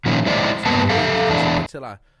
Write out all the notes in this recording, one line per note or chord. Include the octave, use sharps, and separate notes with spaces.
A#2 D#3 F3 C#4 E4
G#3 E4 C5 D5 D#5
G2 A#3 B3 B4 A5
G4 A4 E5 F5
E2 D4 E4